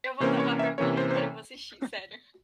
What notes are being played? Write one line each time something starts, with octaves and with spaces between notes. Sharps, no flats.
C3 E3 A#3 C#4 C5
C#5
E5
C3 E3 A#3 C#4 C#5
C5
C5
C#5